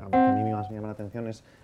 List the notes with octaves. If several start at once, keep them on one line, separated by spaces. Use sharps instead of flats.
C4 F#5